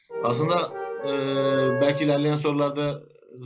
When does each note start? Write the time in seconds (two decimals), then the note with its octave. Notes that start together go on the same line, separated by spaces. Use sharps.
0.11 F2 E3 G3 G4 A#4
0.40 A4 C#5
0.69 G4 A#4
0.98 A4 C#5
1.27 F2 C#3 G3 A4 C#5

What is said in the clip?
Aslında e, belki ilerleyen sorularda